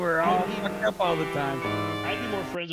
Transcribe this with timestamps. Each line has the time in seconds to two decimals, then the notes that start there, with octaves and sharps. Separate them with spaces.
0.23 G2 D#3 F3 G3 G#3
1.04 E3 G4
1.62 G#2 D5 C#7
2.05 C3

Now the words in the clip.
are all be- fucked up all the time. I'd be more friends